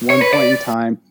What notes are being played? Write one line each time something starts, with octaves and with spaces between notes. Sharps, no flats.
C#5
B4
D5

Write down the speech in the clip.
one point in time.